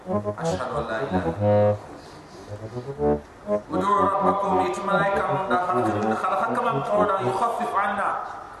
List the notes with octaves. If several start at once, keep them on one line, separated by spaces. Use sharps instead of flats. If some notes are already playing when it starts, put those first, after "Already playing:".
F#3
G#2 G#3
G#2 G#3
E3
F#2 F#3
D2 D3
A2
C#3
F#2 F#3
E2 E3
G#2
G#2
A2
B2
C#3
D2 D3
G#2 G#3
F#2 F#3
F#2 F#3
F#2 F#3
F#2 F#3
F#3
E2 E3
D2 D3
C#3
B2
B2
A2
G#2
A2
B2
C#3
G#3
F#2 F#3
B2